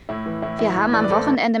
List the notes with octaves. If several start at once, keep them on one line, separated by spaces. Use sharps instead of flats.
A2 E4
E3
A2 E4
E3 E4
A2
E3 B4 D5
D5
A2 A4 C5